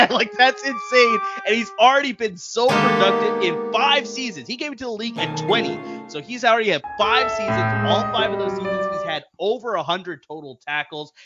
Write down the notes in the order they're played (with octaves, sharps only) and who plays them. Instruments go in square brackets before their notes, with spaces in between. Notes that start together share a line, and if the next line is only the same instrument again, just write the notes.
[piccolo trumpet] G#4
D6
G4
[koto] G#3 A#3 B3 D#4 G4 A4
[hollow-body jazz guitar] A#3
B1 D#3 D#4 A#4 G#5 A5
A3 C#4 F4 G#4 F5
[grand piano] G#5
A4
E5
A2
G#3
D#5
G3
F#3
D5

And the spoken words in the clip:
like, that's insane. And he's already been so productive in five seasons. He came into the league at 20. So he's already had five seasons. All five of those seasons, he's had over 100 total tackles.